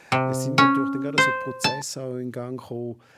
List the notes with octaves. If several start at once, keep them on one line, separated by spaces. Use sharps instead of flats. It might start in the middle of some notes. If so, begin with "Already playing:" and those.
C3
C#4
C5
A5